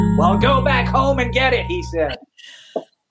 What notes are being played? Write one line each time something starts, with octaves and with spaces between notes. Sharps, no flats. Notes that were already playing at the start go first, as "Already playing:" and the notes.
Already playing: G#1 G#2 F3 G#3 A#5
C2 B2 F#3